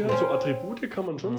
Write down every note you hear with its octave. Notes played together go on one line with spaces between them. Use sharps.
C4 C#4